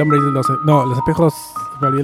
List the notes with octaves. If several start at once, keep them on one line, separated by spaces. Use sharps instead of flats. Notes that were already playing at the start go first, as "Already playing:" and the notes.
Already playing: D#4 A#4 C#5 B6
E6
D#6
D#6
B5
A#5
D#6
E6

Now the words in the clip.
hombre dice los, no, los espejos, me olvidé